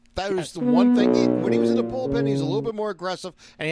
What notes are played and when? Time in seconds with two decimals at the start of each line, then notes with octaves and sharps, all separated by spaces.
0.61 B3
0.97 B1
1.45 A#2
2.04 C#3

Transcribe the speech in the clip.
That was the one thing. When he was in the bullpen, he was a little bit more aggressive, and he